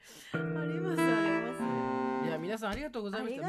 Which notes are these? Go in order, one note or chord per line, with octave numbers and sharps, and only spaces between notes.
D3 E3 A#4
E4
G4 D5 A#5
C3 A#3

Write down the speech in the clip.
ありますあります。いや皆さんありがとうございあました。